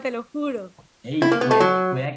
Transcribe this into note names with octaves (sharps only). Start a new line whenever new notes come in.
E4
A#3
B3
A3
F#3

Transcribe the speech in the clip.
te lo juro. Ey, puede, pueda